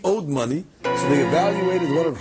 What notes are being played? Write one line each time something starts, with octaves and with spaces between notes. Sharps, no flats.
B2 F3 C#4 F4 B4 A#5 B5